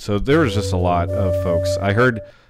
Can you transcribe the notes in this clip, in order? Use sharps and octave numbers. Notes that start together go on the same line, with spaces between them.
F#2 B4
F#4
D5